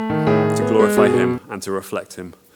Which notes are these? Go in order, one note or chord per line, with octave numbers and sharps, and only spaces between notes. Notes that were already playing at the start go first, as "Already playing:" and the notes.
Already playing: A3
D#3
A2 G#4
A2
B3
G#3
B2 G#4
B2